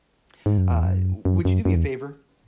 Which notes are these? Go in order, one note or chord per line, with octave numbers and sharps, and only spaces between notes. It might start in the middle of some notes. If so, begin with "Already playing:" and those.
G#2
F#2
E2
F#2
F#2
F#2
F#2
E2